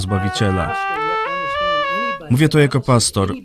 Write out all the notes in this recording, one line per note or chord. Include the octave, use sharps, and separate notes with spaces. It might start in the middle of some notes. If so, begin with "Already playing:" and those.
F#4
G4
G4
A4
C#5
D5
C#5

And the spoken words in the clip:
Zbawiciela. Mówię to jako pastor.